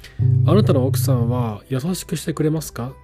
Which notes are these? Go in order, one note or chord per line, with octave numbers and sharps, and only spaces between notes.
G#2 C3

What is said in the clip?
あなたの奥さんは優しくしてくれますか？